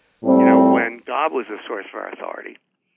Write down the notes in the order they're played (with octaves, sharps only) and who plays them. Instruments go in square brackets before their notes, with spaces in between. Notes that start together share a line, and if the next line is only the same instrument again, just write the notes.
[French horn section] A2 G3 C4